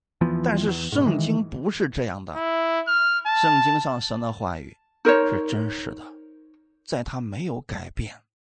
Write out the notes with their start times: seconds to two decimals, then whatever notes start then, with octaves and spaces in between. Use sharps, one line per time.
0.21 E2 E3 F3 B3
0.67 E2
0.92 G#2 B2
1.06 D#3 E3 G#3
2.36 E4
2.88 F6
3.27 A5
5.05 D#4 A#4 C5 C#5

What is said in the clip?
但是圣经不是这样的，圣经上神的话语是真实的，在他没有改变，